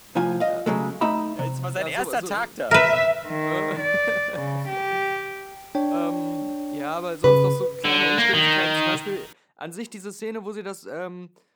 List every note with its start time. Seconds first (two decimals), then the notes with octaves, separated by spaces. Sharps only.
0.15 C2 A2 F3 F4 G#5
0.40 D#5 F5
0.66 C#3 F#3 G#3 A3
1.01 A3 D#4 D#5 E5 B5
1.39 C3
2.71 A#4 B4 E5
3.27 D#3
3.80 D5
4.37 C#3
4.68 G4
5.75 D4 C#5 G5
7.24 C#3 B4
7.84 D3
8.17 A#3
8.33 D#3